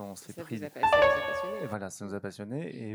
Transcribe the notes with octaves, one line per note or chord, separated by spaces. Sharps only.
A5
D5
C#5